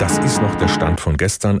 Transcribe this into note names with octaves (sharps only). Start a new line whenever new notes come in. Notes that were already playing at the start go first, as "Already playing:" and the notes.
Already playing: F2
D3 G#3
F2
D3 G#3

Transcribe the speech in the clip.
Das ist noch der Stand von gestern.